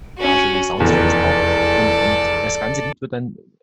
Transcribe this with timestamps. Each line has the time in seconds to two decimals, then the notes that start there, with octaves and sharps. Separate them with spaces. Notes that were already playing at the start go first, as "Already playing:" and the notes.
0.18 C#4 F#4
0.80 F1 E2 A4 D5